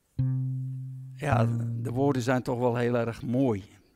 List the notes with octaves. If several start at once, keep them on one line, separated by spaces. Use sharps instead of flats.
C3
A#2